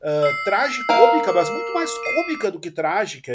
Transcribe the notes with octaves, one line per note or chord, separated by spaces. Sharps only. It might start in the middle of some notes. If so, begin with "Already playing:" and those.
E6 C7
A#3 A#4 F5
D6
C7 D#7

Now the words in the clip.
uh, tragicômica, mas muito mais cômica do que trágica.